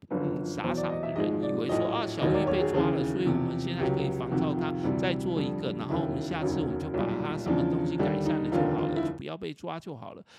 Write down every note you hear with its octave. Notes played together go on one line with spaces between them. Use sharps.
G1 F#2 D3 F3 B4
E2 B2 F#3 C5
D5
D#5
E5
G#1 G#2 F3 G#3 D#5
D5
A#1 A2 F#3 D#5
E1 D#2 D#3 F#3 D#5
D5
C#5
G#4
D#2 C#3 E3 G#4
E2 C3 F3
C#2 C#3 F#3 G4
F2 C3 D#3 F#4
F4
D2 C3 E3 G3
F2 D3 G3
E1 D#2 C#3 E4
E1 D2 C#3 F#3 D#4
B1 A#2 G3
E2 C#3 F3 D4
D#2 D3 G3 D4
D#4
F1 D#2 D3 F4
F4
E4